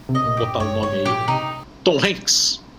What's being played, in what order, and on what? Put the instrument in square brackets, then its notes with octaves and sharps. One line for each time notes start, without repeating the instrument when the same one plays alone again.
[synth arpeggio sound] C3
[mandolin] D#5
[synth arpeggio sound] A#2
[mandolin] G4
[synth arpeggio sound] G2
[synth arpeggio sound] G2 [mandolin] C#5
[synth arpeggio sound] G#2 [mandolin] C#5
[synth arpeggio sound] A#2 [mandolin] G4
[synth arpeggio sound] C3 [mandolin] D#4